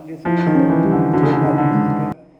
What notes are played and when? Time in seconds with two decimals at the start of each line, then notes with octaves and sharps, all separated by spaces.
0.25 F3 E4
0.46 D#3
0.55 C#4
0.70 E3
0.84 G3
0.92 D3
1.13 D3 F#4
1.23 C#3
1.32 D3
1.43 D#4
1.58 D3
1.72 G#3